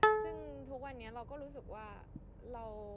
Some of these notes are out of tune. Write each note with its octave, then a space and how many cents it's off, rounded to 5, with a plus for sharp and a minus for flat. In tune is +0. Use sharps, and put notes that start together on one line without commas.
A4 -35